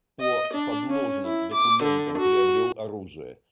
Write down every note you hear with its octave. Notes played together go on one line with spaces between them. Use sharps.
D#5
D4
C#4
E4
D6
D3
F#4